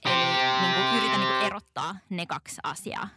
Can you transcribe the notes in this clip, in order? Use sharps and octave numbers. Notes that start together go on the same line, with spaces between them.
G4 C5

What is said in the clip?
Eli niinku, yritä niinku erottaa ne kaksi asiaa.